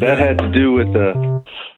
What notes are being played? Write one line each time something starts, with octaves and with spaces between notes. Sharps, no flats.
F2
F2
G2
C3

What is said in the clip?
that Yeah. had to do with the.